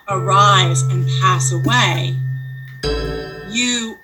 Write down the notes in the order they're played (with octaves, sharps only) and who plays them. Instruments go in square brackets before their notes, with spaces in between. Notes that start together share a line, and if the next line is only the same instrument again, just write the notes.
[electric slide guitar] C3 A4
[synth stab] A1 D3 E6 G6 G#6